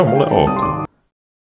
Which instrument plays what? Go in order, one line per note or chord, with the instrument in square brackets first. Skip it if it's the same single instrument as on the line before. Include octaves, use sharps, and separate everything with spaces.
[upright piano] F5
D#3 G5
C2 A5
C2 D#6
C6
D#3 D6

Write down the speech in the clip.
on mulle ok.